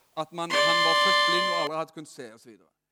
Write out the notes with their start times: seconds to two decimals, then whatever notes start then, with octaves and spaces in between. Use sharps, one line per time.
0.50 D5 C6